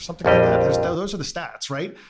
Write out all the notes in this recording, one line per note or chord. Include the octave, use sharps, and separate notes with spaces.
A#1 F2 G3 D#5